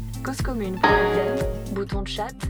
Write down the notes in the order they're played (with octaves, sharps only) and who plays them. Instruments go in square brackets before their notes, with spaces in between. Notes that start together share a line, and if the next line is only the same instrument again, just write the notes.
[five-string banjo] D#3 F#3 C#4 G#4 A#5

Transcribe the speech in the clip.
causecommune.fm, bouton de chat,